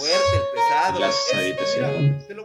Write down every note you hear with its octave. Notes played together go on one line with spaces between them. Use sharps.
C#5
A#4
C#5
D#5
C#5
G#4